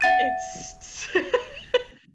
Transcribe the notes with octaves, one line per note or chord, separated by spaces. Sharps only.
E5 F#5 A6 D#7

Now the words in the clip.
It's